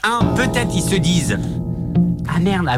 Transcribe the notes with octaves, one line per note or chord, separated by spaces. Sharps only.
E1 A#1